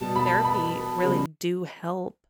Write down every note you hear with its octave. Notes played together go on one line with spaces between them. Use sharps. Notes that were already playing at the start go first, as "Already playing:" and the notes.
Already playing: B2 G3 A5
B5
B5
C#3 G3